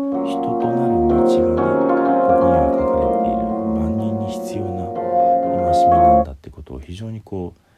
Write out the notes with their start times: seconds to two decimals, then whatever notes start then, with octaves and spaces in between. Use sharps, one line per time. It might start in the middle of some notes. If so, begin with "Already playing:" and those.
Already playing: C#4
0.12 A#2 F#3
0.60 A#2 F#3 D#4
1.09 C3 D#3 F#3
1.57 C3 D#3 F#3 C#4
1.81 D#4
1.89 F4
1.97 D#4
2.05 C3 F#3 C#4
2.29 A#3
2.41 C#4
2.54 C3 F#3 D#4
2.73 A#4
2.78 C5
3.01 A2 F#3 D#5
3.49 A2 F#3
3.98 A#2 F#3
4.47 A#2 F#3
4.95 F#2 C#3 F3 F5
5.20 D#5
5.43 F#2 C#3 F3 F5
5.58 F5
5.67 D#5
5.91 A2 F3 C#5